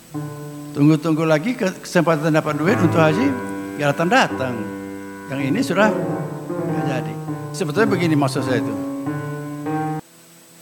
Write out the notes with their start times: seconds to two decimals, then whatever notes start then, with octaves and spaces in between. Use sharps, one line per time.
0.14 D3
2.52 D3
2.68 A2
2.82 G2
2.97 G2
3.12 G2
4.30 G2
5.40 D3
5.49 C#3
5.80 F#3
5.87 F3
5.94 E3
6.02 D#3
6.09 D3
6.49 F3
6.59 E3
6.69 D#3
7.28 D3
7.76 C#3
7.87 C3
8.38 C3
8.47 C#3
9.06 D3
9.66 D#3